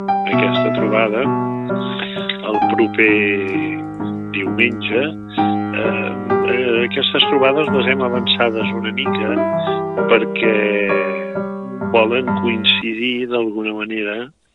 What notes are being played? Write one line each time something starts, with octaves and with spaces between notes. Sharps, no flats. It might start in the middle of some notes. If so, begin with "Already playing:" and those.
Already playing: G3
G5
B2 E5
E5
G3
B2
G3
G3
G#5
G#2 G5
G#2
D#3
G#2
G#2
G#2
G#2 G5
G3
G2 G4
G2
G#3 G#4
G2
G2
G2
G2 G4
D#4
E4
E3
G4
G3 A#4
G3
G3 C#5
G3
G2
G2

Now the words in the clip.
aquesta trobada el proper diumenge. Eh, eh, aquestes trobades les hem avançades una mica perquè volen coincidir d'alguna manera